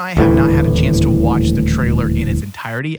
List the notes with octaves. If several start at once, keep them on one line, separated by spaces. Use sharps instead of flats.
D#1 D2 A2 E3